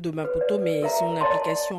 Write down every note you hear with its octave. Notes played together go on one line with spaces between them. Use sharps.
B4
D5
A#4 E5 A#5
D5 D#5 A5 C6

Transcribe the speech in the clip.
de Maputo, mais son application